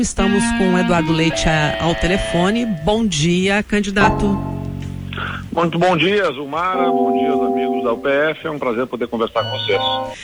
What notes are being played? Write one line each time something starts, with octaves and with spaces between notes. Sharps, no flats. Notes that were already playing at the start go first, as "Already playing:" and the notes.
A#3
D#4
C#5 E5
F#1 C#3 G#3 E4 A5
B3 C4 G4 B4 F5 G5
A2 A#3 B3 F#6
C4 D5 D#5 A#5